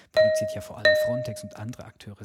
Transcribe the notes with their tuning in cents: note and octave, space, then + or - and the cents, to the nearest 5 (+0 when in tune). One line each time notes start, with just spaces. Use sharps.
D#5 +10
D#5 -25